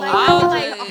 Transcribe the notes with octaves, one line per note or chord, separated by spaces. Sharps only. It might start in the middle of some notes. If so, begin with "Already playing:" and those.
G4
F4
F4